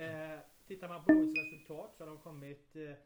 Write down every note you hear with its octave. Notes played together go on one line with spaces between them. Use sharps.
D#4
D#7